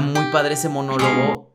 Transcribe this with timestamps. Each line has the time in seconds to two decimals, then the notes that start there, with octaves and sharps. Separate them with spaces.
0.15 G4
0.99 B2 G#3 F5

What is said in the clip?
muy padre ese monólogo